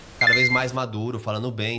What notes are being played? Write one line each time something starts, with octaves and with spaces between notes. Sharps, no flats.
C7
A6
C7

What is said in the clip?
cada vez mais maduro, falando bem.